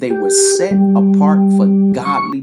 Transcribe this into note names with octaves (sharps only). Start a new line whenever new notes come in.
G4
G3
C#6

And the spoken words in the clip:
they were set apart for godly